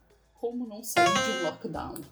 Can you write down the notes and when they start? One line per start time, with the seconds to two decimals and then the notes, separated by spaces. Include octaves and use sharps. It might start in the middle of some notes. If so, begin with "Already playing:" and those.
0.97 F4
1.06 C#5
1.16 C4